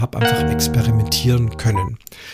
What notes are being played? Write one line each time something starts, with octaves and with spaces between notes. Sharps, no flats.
A#3 F#5
D#2
B5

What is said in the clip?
habe einfach experimentieren können.